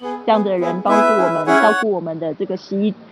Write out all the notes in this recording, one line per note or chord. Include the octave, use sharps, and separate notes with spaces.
B3 G#4
B3 G#4
B3 E4 G#4
B3 E4 G#4 B4 E5
C#4 E4 G#4
C#4 E4 G#4 C#5 F#5